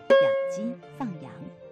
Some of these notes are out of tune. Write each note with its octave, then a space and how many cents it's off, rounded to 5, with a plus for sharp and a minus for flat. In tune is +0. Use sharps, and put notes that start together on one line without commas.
C#5 -35